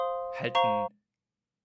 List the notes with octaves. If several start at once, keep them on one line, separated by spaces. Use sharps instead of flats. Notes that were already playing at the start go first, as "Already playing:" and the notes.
Already playing: C5 F5 C6 D#6
C5 F5 A#5 C#6